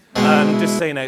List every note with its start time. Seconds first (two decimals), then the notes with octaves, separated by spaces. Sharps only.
0.15 B2 G#3 B3 C4
0.52 E4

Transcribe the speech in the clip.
um, just so you know.